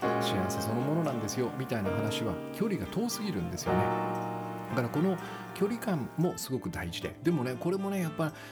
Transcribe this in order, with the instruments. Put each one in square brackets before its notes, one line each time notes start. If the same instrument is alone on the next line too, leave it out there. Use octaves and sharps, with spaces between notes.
[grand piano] A#2 G#3 C#4 F#4
C#3 A#3 D#4
A#2 F#3 D#4 F#4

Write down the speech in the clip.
幸せそのものなんですよみたいな話は距離が遠すぎるんですよね。だからこの距離感もすごく大事ででもねこれもねやっぱ